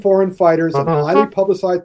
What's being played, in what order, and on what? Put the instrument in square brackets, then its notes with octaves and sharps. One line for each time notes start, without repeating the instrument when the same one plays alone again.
[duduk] C#3
E3
D3
C#4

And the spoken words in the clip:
foreign fighters in highly publicized